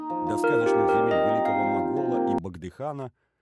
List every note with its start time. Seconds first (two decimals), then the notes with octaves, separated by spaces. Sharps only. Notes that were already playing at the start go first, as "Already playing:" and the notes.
Already playing: D#4
0.10 F3
0.27 F3
0.43 F4 A#4
0.61 C4
0.66 G4
0.78 F4
0.89 A#4
0.94 G3
1.11 D#4 D#5
1.29 D#4
1.45 C3 F5
1.63 F3
1.79 F4
1.96 C3
2.14 A#3